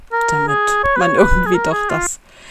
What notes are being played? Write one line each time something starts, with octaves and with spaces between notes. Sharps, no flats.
A#4
G#4
C#5
B4
C#5
B4
G#4
A#4
G#4
F4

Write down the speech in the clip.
damit man irgendwie doch das